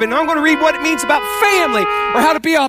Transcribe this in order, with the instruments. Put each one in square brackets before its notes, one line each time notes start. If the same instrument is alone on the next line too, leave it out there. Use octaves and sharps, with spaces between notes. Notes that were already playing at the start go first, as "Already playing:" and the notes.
Already playing: [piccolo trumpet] E4
[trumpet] C5
[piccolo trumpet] F4 [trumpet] B4
[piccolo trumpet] G#4
[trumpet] A#4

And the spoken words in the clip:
and I'm going to read what it means about family, or how to be a